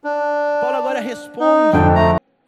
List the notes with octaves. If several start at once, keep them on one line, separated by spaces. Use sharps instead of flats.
D4
D#4
F2 D3 D4 G5
A3 A#5